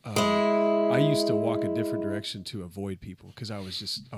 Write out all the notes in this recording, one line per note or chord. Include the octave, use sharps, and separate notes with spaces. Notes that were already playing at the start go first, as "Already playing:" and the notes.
G#3 E4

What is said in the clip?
Um, I used to walk a different direction to avoid people because I was just I